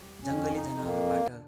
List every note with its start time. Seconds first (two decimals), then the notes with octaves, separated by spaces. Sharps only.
0.24 F2 C#4
0.55 D#4
0.70 F2
0.86 A#3